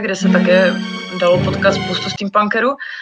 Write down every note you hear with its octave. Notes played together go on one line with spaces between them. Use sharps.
F#3 A3 A#4
G6
C#6
F2 A#2 D3 G3
F#5 C6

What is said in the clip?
kde se také dalo potkat spoustu steampunkerů,